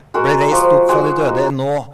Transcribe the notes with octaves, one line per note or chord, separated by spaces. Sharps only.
G#3 F#4 A#4
F3 F#4
G#3 F#4
D#4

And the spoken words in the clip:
ble reist opp fra de døde, er nå